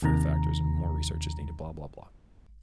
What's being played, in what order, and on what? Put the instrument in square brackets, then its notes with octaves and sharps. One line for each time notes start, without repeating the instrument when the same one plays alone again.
[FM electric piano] D#2 C3 D#3 A#5